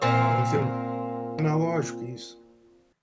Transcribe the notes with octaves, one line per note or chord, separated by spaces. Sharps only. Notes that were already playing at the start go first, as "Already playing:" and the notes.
A#2 C4 A#4